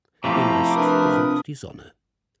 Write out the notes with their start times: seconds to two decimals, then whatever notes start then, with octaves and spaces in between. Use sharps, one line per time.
0.24 C3 F3 A3 E4 G4 A#5 D6
0.76 D4 A#4 B4 D#6